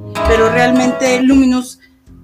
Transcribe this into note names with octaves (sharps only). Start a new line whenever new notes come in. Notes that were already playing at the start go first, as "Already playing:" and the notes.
Already playing: G#2
G#3 E4
G4
E4
E3
C#4
G3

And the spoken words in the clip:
Pero realmente Luminous,